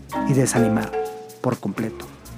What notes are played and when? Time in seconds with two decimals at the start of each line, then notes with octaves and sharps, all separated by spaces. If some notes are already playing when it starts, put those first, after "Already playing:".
0.12 G#3 C4 D#4 D5 A#5 C#6
0.56 A4 C5 F5 G5
0.93 A4 F#5 G#5
1.77 F4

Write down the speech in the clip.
y desanimar por completo.